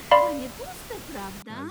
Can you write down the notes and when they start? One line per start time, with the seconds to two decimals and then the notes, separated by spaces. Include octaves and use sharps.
0.11 D5 F5 B5 C6 C7